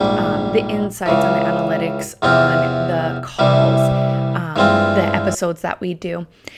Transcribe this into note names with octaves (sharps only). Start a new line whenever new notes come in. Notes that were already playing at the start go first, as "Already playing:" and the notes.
Already playing: A#1 G#2 G3
C#2 C#3 E3
E2 C3 F3 C4 F4
C2 C3 E3 G3
G2 E3 G#3 C4 F4